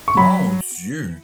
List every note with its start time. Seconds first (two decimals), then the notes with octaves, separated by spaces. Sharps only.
0.08 C#6
0.17 F#3 B5